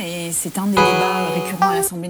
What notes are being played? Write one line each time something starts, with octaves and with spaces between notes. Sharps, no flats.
F#3 G#4 B4
G4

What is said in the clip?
et c'est un des débats récurrents à l'Assemblée